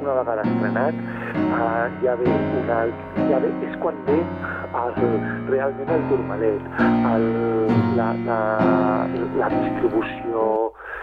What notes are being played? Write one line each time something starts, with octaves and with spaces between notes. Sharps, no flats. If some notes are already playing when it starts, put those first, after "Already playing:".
Already playing: F#2 C#3 F#3 C4 D#4
A#2 F#3 C4
G#1 F#2 D#3 F#3
G#1 F#2 D#3 G#3 C4
G#1 G#2 F#3 C4 D#4
G#1 F#2 F3
A#1 A#2 F3 G#3
F1 F2 C3 F3
A#1 A#2 F3 A#3
A#2 F#3 A#3 F4
F2 C3 F#3 C4 F4
A#1 G#2 F3 C4 D#4
G#3